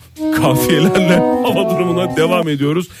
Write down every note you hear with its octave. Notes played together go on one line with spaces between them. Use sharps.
D#4
B3
F#4
F#3
D#4
B3
C4
A3
F#4
B2
C4
A3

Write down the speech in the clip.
Kafiyelerle hava durumuna devam ediyoruz.